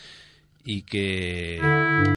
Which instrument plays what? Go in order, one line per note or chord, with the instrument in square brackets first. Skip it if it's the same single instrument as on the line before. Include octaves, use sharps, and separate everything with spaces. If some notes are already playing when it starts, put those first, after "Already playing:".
[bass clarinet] D3 [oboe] E4
[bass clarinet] G2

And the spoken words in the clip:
i que